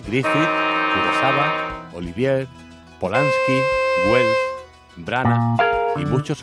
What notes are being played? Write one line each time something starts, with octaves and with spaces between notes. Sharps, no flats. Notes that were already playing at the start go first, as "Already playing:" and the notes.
F#2 C4 D#4
C5
A#2
G#4 A#4 F5
D3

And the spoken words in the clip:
Griffith, Kurosawa, Olivier, Polanski, Wells, Brana y muchos